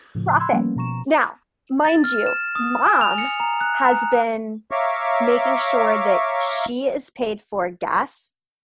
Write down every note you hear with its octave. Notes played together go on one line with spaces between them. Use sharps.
A2 C#3 F3
B5 C6 E6 F#6 G#6
F3 G3 A#3 B3 C#4
B2 F3 A#5 C#6 E7
A6
F6
E7
D#6
G#5
F7
C#7
A#5
F#6
A#5
C#5 E5 F5 A#5 C#6 D6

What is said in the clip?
Profit. Now, mind you, mom has been making sure that she is paid for gas